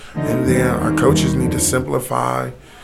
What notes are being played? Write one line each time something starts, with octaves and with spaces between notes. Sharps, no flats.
D2 D3 A3 D#4
D#2 D#3 G3 C4
D#2 D#3 G3 A#3
D#2 D#3 G3
F2 D3 F3